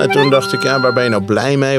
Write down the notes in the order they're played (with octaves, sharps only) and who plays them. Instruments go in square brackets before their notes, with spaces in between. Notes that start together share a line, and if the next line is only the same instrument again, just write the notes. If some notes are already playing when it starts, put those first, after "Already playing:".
Already playing: [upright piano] G3
[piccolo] G5
A5
C6
D6
F6